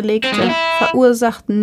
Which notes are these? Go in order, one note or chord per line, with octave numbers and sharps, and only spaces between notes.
C4
G#3
F#3
E4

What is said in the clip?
legte, verursachten